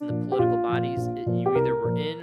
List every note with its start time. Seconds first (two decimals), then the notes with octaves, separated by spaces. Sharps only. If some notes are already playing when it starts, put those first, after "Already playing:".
Already playing: D4
0.10 A#2 F3
0.32 G4
0.39 A#1 F4
0.68 A#2 F3
0.97 A#1
1.26 A#2 F3
1.46 G4
1.55 C2 A#4
1.85 A#2 F3